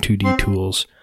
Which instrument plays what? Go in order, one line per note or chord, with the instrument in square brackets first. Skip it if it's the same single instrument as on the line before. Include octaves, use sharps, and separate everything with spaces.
[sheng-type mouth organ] C4 C6